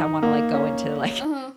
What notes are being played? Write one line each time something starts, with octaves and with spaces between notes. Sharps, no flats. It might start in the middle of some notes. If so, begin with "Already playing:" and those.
Already playing: D#4
A#3
C#4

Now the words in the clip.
I want to like go into like uh-huh.